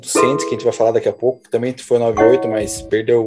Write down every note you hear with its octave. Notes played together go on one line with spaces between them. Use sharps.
E4 G#4 A4 B4 E5 C6
E4 C#5 D#5 F#5 C#6